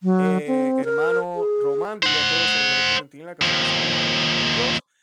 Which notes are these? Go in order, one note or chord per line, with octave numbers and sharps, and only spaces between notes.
F#3
C4
A#4
G#4
C5 F#5
D#2 F3